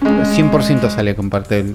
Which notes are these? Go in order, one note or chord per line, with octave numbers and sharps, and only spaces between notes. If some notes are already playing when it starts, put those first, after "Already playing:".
G#3 C#4